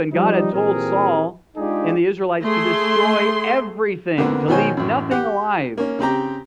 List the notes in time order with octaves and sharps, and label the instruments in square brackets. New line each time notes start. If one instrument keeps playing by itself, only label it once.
[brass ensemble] F3 G3 D#4
A#2 E3 C4 G4 G#4 A#4
G#3 D4 D#4 F4 G4 G#4
[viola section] A3 G#4 C6
[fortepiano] F2 D3 A#3 B3
B1 B2 D#3 C5 C#5 G#5
A1 F#2
G4 F#5
A#3 C#4
C#3 C4 G4 A#5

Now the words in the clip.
and God had told Saul and the Israelites to destroy everything, to leave nothing alive.